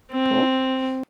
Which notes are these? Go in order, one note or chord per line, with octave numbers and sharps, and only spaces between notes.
C4